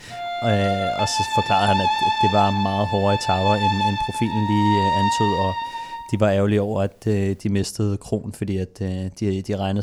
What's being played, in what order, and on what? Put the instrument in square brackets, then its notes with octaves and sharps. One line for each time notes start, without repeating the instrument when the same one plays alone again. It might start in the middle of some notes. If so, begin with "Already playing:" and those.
[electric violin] F5
A5
A5
A#5